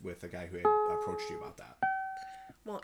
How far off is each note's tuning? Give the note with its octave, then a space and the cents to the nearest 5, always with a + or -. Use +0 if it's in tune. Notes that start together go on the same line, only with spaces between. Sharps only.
G#4 +30
G5 -40